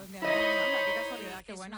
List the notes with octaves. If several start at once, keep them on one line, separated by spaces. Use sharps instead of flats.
D#4 E4 C5 C#5 D#5 B5